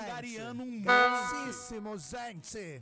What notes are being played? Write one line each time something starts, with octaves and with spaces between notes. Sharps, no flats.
B3